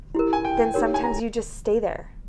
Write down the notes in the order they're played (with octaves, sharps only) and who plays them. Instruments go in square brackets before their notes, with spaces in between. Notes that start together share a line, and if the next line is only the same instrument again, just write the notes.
[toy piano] E4 G4 A#4
[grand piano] G#5
G5
[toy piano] D#4 G4 A#4 C#5
[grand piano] G#5
A#5